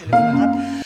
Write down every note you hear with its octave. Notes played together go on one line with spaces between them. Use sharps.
A#3 F5
F#2
F#2